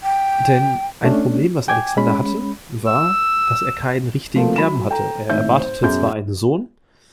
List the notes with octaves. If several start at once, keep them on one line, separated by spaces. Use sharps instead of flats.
G5
A3 C#4 D4
G5 G#5 D6 G#6
G#3 C#4 B5
E6
C3 F3 A3 A#3 F4 A#4
F#3 B5 E7
A4 G5 A#5
G#1 A2 E5 G6
C5
F#2 B2 G#4 G6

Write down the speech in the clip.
Denn ein Problem, was Alexander hatte, war, dass er keinen richtigen Erben hatte. Er erwartete zwar einen Sohn,